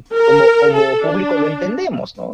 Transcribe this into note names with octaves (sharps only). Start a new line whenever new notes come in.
A#4
A4
D4